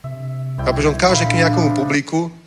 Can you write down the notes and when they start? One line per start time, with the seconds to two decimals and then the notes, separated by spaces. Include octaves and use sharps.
0.04 C3 E5
0.58 C2 F#2 E4 G5
1.09 A#2 D3 E5 F5 B5
1.53 G#2 D4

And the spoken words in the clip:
Chápeš, on káže k nejakomu publiku,